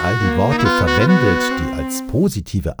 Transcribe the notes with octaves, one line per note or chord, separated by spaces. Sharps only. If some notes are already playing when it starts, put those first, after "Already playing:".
Already playing: F#4
A#3
D#4
E4
B3 F4
F#4
F4
F#4
C4